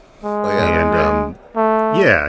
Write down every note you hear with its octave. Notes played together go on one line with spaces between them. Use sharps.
G#3
A3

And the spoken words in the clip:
Oh yeah, and um, yeah,